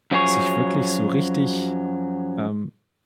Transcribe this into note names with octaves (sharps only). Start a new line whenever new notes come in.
F#2 F3 F#3 C4 G#4 C#5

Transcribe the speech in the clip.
sich wirklich so richtig ähm,